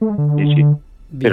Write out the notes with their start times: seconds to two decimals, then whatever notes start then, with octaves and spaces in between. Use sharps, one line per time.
0.01 A3
0.10 G#3
0.18 D3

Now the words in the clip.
sí, sí. Bien.